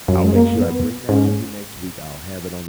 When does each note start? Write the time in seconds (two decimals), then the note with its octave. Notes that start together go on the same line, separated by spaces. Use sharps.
0.08 F#2 F#3
0.24 G#3
0.34 A#3
0.55 A#3
0.59 B3
1.09 G#2 C#4